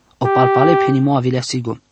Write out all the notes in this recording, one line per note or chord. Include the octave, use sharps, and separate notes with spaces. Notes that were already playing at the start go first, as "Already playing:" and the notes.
G4